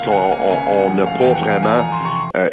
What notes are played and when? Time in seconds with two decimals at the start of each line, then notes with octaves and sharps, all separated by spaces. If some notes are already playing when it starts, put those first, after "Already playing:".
Already playing: C#2 F5
0.12 C#2 F#5
0.32 A#3 G#5
0.50 C#3 G#5
0.70 C#2
0.78 F#5
0.88 F3
1.06 A3 F5
1.21 G5
1.26 E2
1.35 F#5
1.44 E2
1.50 F5
1.63 E2 G#5
1.78 F3 A#5
1.92 C6
2.00 C3 C#6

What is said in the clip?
qu'on n'a pas vraiment euh,